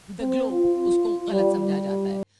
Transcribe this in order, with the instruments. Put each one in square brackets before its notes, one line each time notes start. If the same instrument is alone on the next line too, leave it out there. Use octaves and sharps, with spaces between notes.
[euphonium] C4
F4
G3
G3